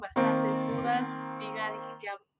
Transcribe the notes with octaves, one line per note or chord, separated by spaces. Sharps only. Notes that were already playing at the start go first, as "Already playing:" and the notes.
D#3 A#3 C4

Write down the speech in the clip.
bastantes dudas, intriga, dije, ¿qué,